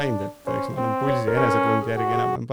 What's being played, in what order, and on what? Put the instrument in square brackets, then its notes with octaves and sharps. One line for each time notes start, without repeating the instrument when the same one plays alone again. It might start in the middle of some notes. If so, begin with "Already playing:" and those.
Already playing: [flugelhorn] D4
[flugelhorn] C#4 [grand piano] C5
[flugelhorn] C4
[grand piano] C#5
A#4
[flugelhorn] C#4 [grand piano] B4
[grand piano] A4
G#4
[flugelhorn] F#4
[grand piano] G#4